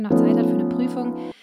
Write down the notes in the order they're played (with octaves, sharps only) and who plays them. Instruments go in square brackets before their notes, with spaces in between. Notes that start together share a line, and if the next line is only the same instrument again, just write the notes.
[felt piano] F3 A3 B3 C#4 D#4 F4